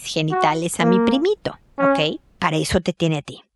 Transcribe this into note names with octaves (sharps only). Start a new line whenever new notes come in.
F#4
A#3
C#4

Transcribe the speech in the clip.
genitales a mi primito, ¿ok? Para eso te tiene a ti.